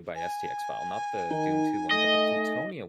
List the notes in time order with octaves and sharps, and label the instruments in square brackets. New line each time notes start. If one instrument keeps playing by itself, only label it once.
[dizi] G#5
[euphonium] D#3 [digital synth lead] D#4
[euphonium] A3 [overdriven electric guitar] D#5